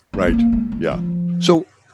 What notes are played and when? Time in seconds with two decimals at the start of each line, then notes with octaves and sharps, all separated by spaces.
0.13 G#3
0.27 B3
0.33 A#3
0.52 G#3
0.72 G#3
0.91 F3